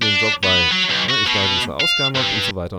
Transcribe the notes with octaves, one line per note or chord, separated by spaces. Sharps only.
D4
B3
F#3
B1
F#4
B2
F5
G2